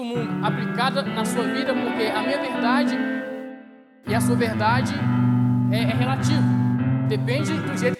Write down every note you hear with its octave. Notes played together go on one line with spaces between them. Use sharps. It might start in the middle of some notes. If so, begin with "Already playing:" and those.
D3 F#3
E3 G3
F#3 A3
B3
A3 C4
B3 D4
D4 F#4
D4 F#4
C4 E4
D4 F#4
C4 E4
E4
D4
C4
B3 D4
A3 C4
G2 B2
A2
A2
G2 B2
A2
G2 B2
B2
A2 C3
G2 B2
A2 C3
G3
F#3
E3
D3 F#3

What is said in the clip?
o mundo, aplicada na sua vida, porque a minha verdade e a sua verdade é, é relativo. Depende do jeito